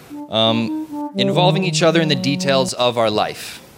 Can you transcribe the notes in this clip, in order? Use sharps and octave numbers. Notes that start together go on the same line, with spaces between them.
D4
D4
D#4
D4
G3
D3
D#3
F#3
D#3
F#3